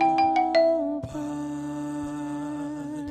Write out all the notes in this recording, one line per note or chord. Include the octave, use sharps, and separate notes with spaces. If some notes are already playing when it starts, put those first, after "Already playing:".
G5
G5
F#5
E5